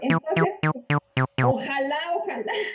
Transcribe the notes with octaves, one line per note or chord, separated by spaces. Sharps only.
E3
E3
D#3
D3
C3
C3
B2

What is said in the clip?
Entonces, ojalá, ojalá.